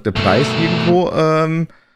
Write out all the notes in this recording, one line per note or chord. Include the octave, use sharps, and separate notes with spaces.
B2 A3